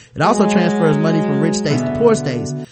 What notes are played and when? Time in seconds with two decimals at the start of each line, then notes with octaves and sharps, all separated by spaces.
0.23 F#3 G#3
1.69 B2 D3 B3 E5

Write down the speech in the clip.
It also transfers money from rich states to poor states,